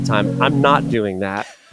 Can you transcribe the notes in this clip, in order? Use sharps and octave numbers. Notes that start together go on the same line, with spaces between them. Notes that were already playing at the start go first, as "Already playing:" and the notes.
Already playing: C3 F3 A#3 C#4
C5
A#4 C#5
C#3 E3 A#3 C#4